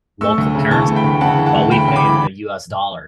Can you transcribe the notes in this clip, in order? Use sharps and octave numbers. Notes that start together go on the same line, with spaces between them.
A3 C#6 E6
D2
C#3
E3 A5 C#6
A3
G5 B5
D2
C#3 F#5 A5
E3
F#5 A5
A3
D2 G5 B5
C#3
B5 D6
E3